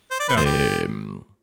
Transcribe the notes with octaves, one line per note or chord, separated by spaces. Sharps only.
C5
D5
B4
C5
G4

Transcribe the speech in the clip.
Ja. Øh,